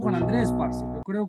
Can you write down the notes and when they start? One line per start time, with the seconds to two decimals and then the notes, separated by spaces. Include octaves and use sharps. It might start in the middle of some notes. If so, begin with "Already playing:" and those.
0.02 B2
0.21 B1
0.39 B1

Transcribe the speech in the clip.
con Andrés, parce. Yo creo